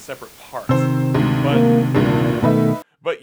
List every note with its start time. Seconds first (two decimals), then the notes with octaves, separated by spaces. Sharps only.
0.69 C3 D#3 C5 E6
1.14 D2 G#2
1.52 A#3
1.95 G#1 D2 G2 A#2
2.43 B2 D#3 A3 D#4 B4 E5